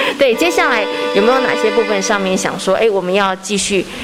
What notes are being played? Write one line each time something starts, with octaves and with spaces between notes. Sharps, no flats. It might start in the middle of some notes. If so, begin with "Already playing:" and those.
D4 B4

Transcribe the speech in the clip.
对，接下来有没有哪些部分上面想说，哎，我们要继续？